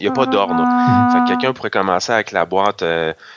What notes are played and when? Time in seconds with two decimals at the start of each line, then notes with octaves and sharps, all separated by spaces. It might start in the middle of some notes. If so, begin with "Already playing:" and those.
0.08 C4
0.16 B3
0.25 C4
0.40 B3